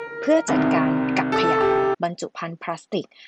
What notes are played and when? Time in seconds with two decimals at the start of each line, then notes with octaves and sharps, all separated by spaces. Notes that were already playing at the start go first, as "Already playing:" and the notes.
Already playing: A#4
0.48 C2 C3 D#3
1.32 A4
1.60 G4